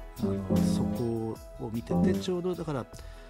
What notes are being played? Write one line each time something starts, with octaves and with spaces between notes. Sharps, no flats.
G2
F2 G#2
F2
G2